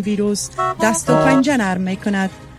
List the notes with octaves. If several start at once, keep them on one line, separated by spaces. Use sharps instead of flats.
F#4 E5
E4
D#3 F#3 C#5 E5